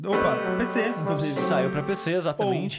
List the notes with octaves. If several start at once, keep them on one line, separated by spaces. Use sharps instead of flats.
B2 G3 A3 C4 G4 B4
F#3
G3
G3
F#3 A3 C4 G4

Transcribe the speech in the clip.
Opa, PC, inclusive. Saiu pra PC, Ou, exatamente.